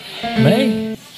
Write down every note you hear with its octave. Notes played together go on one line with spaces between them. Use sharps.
A#3
A3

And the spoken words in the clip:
Amém?